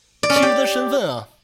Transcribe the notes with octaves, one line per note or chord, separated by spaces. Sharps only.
D5
C#4
D5
G4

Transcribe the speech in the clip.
其实她身份啊